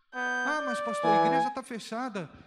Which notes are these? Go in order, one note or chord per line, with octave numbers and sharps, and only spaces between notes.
B3 G6
D5
E3 G#5